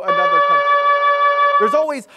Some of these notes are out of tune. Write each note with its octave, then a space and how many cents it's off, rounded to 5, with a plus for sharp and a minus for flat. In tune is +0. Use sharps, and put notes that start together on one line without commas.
D5 -40